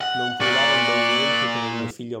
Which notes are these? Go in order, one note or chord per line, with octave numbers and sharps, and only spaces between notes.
F#5
A#2 D5 C#6 F#6